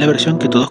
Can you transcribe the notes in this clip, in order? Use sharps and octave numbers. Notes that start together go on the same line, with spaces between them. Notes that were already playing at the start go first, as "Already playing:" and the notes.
Already playing: A#2 F#3 B3 E4
A#2 F#3 B3 E4